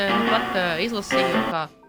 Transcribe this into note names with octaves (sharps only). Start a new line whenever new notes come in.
A#2
B2
C3
A2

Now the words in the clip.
nu pat izlasīju, ka